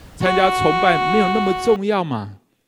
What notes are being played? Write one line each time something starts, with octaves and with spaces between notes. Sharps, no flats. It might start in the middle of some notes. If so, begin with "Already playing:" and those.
F#4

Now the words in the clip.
参加崇拜没有那么重要嘛。